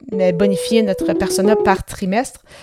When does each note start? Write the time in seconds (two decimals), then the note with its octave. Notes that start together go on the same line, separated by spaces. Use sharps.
0.12 A4
0.41 B4
0.71 B4
1.01 E4
1.15 F#4
1.30 F#4
1.44 G#4
1.59 F#4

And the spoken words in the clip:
bonifier notre persona par trimestre